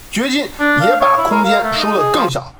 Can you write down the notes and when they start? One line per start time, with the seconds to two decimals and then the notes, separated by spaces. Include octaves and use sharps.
0.60 D4
0.81 F5
1.00 C#5
1.17 E4
1.31 A#4
1.44 F5
1.63 A3
1.77 D#4
1.97 G#4
2.16 F3